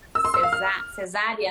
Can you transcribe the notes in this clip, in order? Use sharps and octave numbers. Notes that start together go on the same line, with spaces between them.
E6
C6
E6
F5
F6